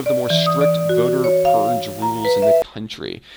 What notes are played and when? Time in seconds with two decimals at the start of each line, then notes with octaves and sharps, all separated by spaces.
0.06 D5
0.30 E3
0.46 D#6
0.61 D5
0.89 F#4
1.24 C#5
1.45 F5
2.02 A#5
2.25 B4
2.42 E5